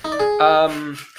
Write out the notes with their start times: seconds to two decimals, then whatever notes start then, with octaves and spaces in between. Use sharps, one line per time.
0.05 D#4
0.12 D5
0.20 G#4